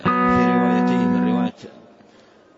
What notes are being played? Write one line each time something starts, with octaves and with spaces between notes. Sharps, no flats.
F#3 B3 D#6